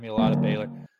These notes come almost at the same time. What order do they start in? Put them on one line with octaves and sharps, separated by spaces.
A#3 F#3 D3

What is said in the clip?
me a lot of Baylor.